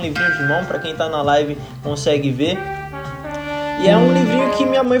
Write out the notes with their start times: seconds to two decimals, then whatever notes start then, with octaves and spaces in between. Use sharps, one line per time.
0.15 F4 G4 G6
2.54 G4
2.93 C#4
3.25 D4
3.86 F3
4.39 G#3 C6